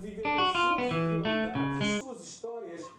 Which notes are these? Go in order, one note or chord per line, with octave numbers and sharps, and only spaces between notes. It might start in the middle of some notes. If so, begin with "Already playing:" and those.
D4
F#4
F4
B3
E3
A3
C#3
G#3